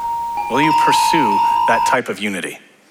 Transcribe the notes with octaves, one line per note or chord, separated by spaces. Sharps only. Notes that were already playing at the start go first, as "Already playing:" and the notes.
Already playing: A#5
G#5
A#5
B5
A#5
A5
A#5
B5
B5
A#5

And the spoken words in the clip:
Will you pursue that type of unity?